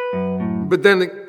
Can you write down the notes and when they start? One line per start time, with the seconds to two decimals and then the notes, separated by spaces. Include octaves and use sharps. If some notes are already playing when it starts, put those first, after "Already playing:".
Already playing: B4
0.13 F#2
0.40 A2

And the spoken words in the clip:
But then